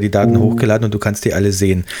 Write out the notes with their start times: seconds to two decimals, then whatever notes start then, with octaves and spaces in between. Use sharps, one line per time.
0.23 A#2
0.40 A#2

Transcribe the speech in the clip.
die Daten hochgeladen und du kannst die alle sehen.